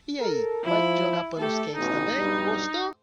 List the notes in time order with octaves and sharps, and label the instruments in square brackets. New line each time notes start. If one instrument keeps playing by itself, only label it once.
[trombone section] A4 A#4
[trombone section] F3 [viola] E4
[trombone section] A3 G4 [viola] A4
[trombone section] A1 B2 [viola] D#4
[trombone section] B1 G2 G3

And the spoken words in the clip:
E aí, vai jogar panos quentes também? Gostou?